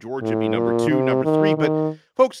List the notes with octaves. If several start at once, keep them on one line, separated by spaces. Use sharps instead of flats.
A2
A#2
C3
D#3
D#3